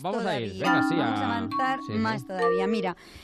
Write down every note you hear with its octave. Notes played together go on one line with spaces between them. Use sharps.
C#4 D#4 G5 B5 F6 A6
C#6
A#4 D6